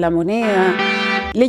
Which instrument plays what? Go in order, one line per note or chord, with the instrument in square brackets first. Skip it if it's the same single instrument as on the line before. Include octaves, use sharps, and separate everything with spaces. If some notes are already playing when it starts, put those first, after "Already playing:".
[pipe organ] G3 A3 B3
[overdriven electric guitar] G4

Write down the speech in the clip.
la moneda, le